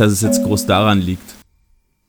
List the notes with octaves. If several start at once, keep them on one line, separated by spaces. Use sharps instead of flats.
G#3 B3 C#5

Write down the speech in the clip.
dass es jetzt groß daran liegt.